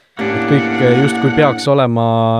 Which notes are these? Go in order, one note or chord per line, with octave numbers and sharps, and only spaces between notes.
A2 A#3 C#4 D4 G4 F#5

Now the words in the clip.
et kõik justkui peaks olema,